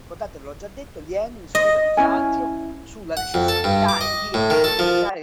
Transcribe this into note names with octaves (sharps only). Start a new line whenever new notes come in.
D#5
C#4 E4 G#5
F#5
F2
A4
G2
D6
D#5
A2
D#3
A4
F3